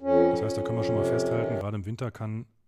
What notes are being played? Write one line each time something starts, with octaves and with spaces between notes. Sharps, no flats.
F2 C#4
F2
C3
D#3